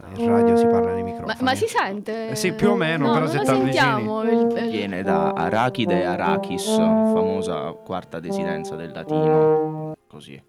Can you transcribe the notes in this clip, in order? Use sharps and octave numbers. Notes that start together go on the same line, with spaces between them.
A#3
A#3
A#3
C4
A#3
G3
F3
G3
A3
G3
D#3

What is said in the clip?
In radio si parla nei Ma, microfoni. ma si sente? Eh sì, più o meno, No, però non se sentiamo. Il, il- Viene da Arachide e Arachis, famosa quarta desidenza del latino. Così.